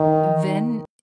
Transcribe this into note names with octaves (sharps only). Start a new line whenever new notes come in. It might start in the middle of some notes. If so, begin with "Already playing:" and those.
Already playing: D#3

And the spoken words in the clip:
Wenn